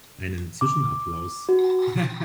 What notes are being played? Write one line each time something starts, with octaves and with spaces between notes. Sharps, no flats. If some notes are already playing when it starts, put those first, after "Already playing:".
D6
F#4